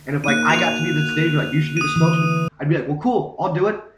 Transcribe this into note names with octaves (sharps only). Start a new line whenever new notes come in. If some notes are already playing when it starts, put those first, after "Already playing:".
A#3 D#4 F#6 D#7
F#4 F7
D#6 D#7
D3 E3